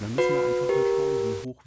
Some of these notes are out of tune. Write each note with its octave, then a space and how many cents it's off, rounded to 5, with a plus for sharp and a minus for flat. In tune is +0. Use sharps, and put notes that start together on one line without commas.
F#4 -40 B4 +15
G4 +0 A#4 +10